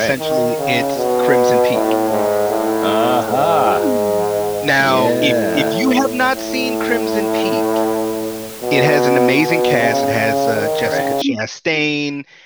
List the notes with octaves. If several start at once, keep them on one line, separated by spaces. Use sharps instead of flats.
D#3
C#3
B2
A2
G#2
A2
G#2
A2
A2
B2
B2
C#3
C#3
D#3
C#3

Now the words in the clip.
essentially it's crimson peak Aha. Hmm. now Yeah. if, if you have not seen crimson peak it has an amazing cast it has uh, jessica Right. chastain